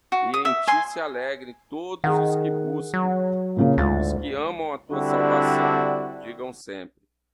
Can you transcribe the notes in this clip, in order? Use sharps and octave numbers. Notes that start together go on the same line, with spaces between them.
F#4
D#6
E5
G#5 C6
D#3 G#4 F#5
F#3
A#2 C#3 A#3
D2 G#2 F4 A6
D3 G3 C4 D4 E4 F#4